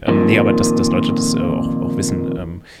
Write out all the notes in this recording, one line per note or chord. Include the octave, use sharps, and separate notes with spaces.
F2 A#2 D#3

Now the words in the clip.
Ähm, nee, aber dass, dass Leute das äh, auch, auch wissen, ähm,